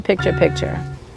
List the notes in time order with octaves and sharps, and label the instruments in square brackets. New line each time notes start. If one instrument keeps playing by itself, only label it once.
[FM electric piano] D#2 [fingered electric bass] C#3 [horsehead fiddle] F#4 [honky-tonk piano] F6 A6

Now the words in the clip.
picture, picture.